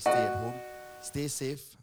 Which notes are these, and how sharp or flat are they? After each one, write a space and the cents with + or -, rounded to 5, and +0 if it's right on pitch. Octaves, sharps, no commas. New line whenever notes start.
F#4 +0 D#5 -45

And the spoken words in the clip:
Stay at home. Stay safe.